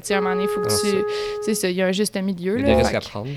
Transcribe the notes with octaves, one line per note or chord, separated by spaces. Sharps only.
G#4
D2